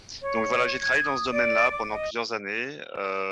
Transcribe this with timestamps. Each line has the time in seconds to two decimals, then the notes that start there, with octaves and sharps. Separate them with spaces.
0.22 C#5
0.81 G#6
1.04 D#6
1.31 D5
1.71 D6
1.92 D#5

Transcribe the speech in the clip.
Donc voilà, j'ai travaillé dans ce domaine-là pendant plusieurs années.